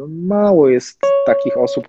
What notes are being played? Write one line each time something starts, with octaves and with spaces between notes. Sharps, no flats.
C#5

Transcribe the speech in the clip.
mało jest takich osób,